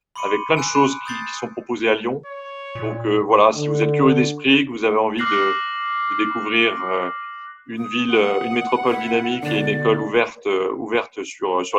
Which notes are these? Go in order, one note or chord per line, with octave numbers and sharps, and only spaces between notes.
B5 C6 D6 C#7 D#7
G#5 E6 F#6 D7
D#6 G6 A6 C7
C#5
A#2
D3
D6 F6 F#6 A#6 C7 F#7
D#6
F#5
E4
B2 D3 D5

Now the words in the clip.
avec plein de choses qui, sont proposées à Lyon. Donc voilà, si vous êtes curieux d'esprit, que vous avez envie de, découvrir une ville, euh, une métropole dynamique et une école ouverte, euh, ouverte sur, euh, sur